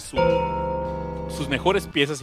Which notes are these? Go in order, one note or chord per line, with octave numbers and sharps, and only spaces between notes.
C#2 E3 B4 C5 A#5